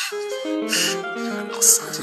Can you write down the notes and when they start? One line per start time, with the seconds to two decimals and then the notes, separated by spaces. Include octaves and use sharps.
0.12 G#4
0.31 C5
0.45 D#4
0.62 A3
0.75 F3
0.88 G4
1.03 F5
1.15 A#3
1.31 G#3
1.49 A#4
1.67 A4
1.81 D#3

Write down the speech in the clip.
Junge, Lost, Alter.